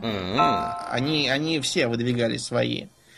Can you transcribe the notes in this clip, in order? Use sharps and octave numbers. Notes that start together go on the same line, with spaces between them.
F5 A5 C6 E6 D#7 E7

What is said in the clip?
Mm-hmm. Они, они все выдвигали свои,